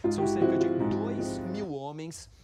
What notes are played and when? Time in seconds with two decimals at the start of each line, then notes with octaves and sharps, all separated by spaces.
0.04 G#2 F4
0.18 G4
0.22 E4 F#4
0.41 F3 G#3 C4 E4 F#4
0.61 F4
0.80 G#2
1.18 F3 G#3 C4